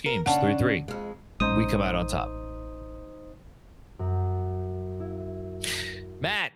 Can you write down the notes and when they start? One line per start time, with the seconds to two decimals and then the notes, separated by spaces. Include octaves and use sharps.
0.06 A#4
0.26 C#3 C#4 D4 F#5 A5
0.88 F2 G#3
1.40 A1 G#3 C#4 D#4 C5 D#6
3.99 F#2
5.00 E4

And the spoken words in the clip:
games 3 3. We come out on top. Matt,